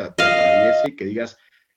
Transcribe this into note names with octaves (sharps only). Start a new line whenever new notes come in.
D#5 F5